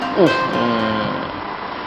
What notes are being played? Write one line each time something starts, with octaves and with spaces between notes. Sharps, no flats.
C4 F5
C5
F2
F4
C4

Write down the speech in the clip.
Hmm.